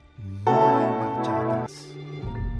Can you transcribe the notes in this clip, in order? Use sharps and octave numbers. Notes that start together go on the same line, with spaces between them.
B2 A3 C#4 E4 F#4 A4
B2 A3 E4